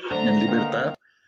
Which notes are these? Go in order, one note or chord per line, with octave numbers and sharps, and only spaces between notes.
D3 A3 C5 A#5
D#3 A#3 D4 B4 F5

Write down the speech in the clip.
En libertad.